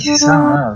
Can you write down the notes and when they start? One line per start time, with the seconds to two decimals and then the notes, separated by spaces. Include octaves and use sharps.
0.05 D4
0.20 D4